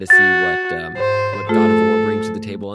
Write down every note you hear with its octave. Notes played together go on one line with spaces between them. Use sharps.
F#4 A6
G#2 C5
A3 F4 G#4 A4